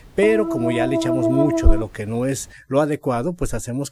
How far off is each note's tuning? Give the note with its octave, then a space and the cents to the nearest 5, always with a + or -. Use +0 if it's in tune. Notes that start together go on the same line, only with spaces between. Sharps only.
E4 +0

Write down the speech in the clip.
Pero como ya le echamos mucho de lo que no es lo adecuado, pues hacemos